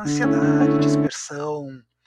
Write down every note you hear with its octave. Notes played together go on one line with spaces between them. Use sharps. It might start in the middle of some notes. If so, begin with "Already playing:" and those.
D3
A3 C#4 E4
D3
A3 C#4 E4
D3